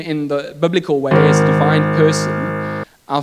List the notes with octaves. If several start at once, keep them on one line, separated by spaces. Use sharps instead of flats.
G#1 A#4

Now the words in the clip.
in the biblical way as a divine person, our